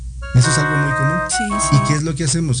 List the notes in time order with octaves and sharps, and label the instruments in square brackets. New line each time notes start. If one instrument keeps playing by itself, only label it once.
[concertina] C#5 F6
[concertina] D#4 C5 [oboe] F#4
[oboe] D#5
F#5
[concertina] C4 D#4 E4 [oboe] C#6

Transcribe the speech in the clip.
Eso es algo muy común. Sí, sí. ¿Y qué es lo que hacemos?